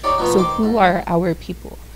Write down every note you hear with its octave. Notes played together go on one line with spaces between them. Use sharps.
D#4 G4 C#5 D5
B2 F3 B3 D#4 F#4
D#3 C5 G5 D6
G#2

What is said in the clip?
So who are our people?